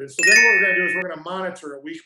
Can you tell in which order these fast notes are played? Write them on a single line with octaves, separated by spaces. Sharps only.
E7 A#6 D#7 A6 C#7